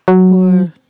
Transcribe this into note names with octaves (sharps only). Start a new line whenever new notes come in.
F#3